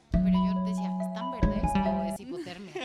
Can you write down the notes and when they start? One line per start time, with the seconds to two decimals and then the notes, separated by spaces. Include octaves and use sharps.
0.14 F#3 E5
0.34 B5
0.56 C#5
0.78 G#5
1.00 E5
1.21 B5
1.42 G#3 C#5
1.63 G#3 G#5
1.75 G3
1.86 E5